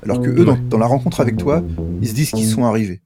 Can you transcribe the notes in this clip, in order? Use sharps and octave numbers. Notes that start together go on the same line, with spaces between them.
B2
B2
A2
F2
F2
E2
E2
F2
A2
A2